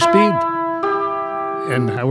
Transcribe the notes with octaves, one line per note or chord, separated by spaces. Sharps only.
E4
G4